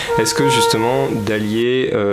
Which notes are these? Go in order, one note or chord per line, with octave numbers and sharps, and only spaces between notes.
A#4
A#4